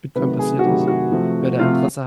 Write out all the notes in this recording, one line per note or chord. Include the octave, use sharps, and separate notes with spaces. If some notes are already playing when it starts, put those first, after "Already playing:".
C3 D#3 F#3 A3 B4
G#4
F#4
C3 D#3 F#3 A3 G4
F#4
C3 F3 A3
C3 F3 A3 F4